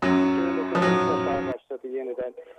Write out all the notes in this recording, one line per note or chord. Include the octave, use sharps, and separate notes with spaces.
F#2 F#3
F3
F#3